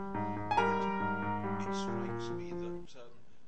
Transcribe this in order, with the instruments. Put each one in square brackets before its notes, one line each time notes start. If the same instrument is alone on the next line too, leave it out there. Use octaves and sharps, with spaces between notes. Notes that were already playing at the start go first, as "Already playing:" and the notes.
Already playing: [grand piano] G3
G#2
G#2
G#5
G3 A#4 A#5
G3
G#2
G#2
G3
G3
A#2
A#2
F3
F3